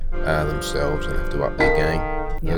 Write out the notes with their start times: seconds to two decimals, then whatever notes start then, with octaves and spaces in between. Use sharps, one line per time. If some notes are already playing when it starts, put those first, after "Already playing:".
0.13 G2 D3 F3
1.59 D#3 D#4 A4 A#4 F5 B6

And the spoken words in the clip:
uh, themselves and have to up their game. That Yeah.